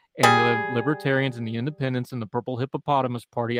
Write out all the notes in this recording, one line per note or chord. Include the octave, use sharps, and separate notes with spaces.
G3 G#4